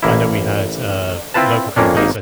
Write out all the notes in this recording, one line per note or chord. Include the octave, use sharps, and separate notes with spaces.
A1 A#3 E4
C4 E4 F4 B4 A5
F2 A#3 C#4 D4
G#1 A#3 D#4